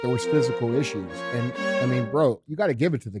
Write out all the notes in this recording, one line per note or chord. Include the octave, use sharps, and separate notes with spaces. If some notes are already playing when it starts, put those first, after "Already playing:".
Already playing: A#4
F3 C4
G3 A#3 C#4
F3 A#3 C#4 C#5
G3 A#3 C#4 C#5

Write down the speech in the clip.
There was physical issues, and I mean, bro, you got to give it to the